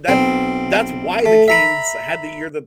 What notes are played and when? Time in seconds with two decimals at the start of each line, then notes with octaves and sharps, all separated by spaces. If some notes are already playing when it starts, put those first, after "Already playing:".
0.08 B1 C4
1.26 A3
1.48 E5 A#5 B5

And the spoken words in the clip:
that that's why the Canes had the year that